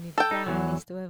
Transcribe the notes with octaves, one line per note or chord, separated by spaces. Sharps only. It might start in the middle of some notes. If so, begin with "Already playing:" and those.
A4 G5
D#4
E2 E3 F#3